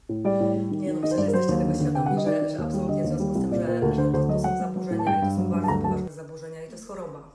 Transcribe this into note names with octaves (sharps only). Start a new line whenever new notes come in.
A2
G3 D5
A2
G3
D#3
D#3
D#3 D#5
C5
G2 D5
A#4
F#3 C5
D#2
D3
D3
C3 G5
F#5
G3
D#5
D#3 D5
D#3
D#2
G3
D3 D#5
D#2
G3
C2
A#2 D5
A#2 C5
D2 A#4
D3 C5
D2 C5
F#3 D#5
F#3 F#5
F#3
F#3
A2
A5
G2 G5
G2
F#3
G2
A5
D2 A#5
F#3 A5